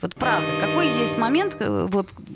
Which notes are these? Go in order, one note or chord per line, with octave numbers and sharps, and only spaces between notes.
G2 D#3 D#5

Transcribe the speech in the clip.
Вот правда, какой есть момент э, вот